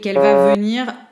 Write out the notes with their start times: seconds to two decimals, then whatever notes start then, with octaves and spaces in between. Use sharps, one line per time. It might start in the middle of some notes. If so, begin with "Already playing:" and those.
0.16 C#3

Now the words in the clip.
qu'elle va venir